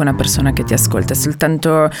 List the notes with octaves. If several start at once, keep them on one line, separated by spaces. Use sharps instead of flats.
G2
E1 C2 A#2
A#2
A2 F3 F#3 G#3
G#1 F#2 C3 F3
C3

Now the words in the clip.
una persona che ti ascolta, è soltanto